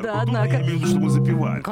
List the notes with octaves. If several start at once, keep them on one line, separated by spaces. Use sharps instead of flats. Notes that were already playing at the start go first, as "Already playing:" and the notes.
B2
C3 E5
E3
G3 F4
C3
A3